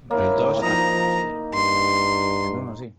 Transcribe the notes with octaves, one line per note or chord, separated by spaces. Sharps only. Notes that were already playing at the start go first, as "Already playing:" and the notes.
A#3 E4 C#5
F3 D#4 D#5 A#5
G2 C6